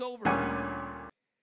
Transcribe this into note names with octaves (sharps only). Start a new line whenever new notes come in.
D2 A#2 G3 C#4 F#5 G#5